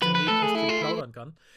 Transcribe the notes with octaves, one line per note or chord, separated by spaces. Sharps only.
F3 B4
B4
A3 A4
G#4
E4
F4
E4